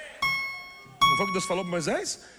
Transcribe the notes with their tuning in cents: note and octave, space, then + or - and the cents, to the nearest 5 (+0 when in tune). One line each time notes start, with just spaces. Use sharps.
C#6 -30
C#6 +5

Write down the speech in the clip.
Não foi o que Deus falou para Moisés?